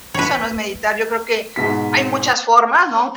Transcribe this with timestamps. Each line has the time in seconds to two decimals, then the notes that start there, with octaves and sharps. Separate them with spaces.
0.14 B4 C#5
1.56 G#2 B2 B6